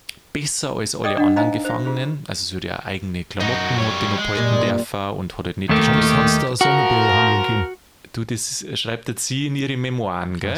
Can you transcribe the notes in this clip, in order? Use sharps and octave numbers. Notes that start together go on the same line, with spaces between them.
D5 D#5 G5 D6 D#6
D4 D#5 F#5
D#4 C5 D#5 F5 G#5 A#5
C5 E5
F4 G#4 C5
F#2 D#4 F#4
G3 C#5
G#3
F#2 A#2 G3
D#2 D#3 A3 G4
F3 F#4 A#4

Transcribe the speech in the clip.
besser als alle anderen Gefangenen. Also sie hat ja eigene Klamotten, hat die noch behalten dürfen und hat halt nicht die Hat es da eine Sonderbehandlung gegeben? Du, das schreibt jetzt sie in ihre Memoiren, gell?